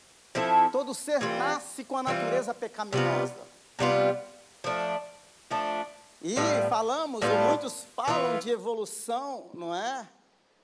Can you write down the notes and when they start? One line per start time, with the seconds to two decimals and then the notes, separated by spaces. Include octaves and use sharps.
0.35 F3 C4 E4 A4
1.21 E3 G3 C4 F4
2.07 E3 G3 C4 F4
2.93 C3 G3 B3 F4
3.79 C3 G3 B3 F4
4.64 F3 A3 D4
5.51 F3 A3 D4
6.36 A2 G3 B3 F4
7.22 A2 G3 B3 F4
8.08 E3 B3 F4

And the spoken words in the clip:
Todo ser nasce com a natureza pecaminosa. E falamos, ou muitos falam de evolução, não é?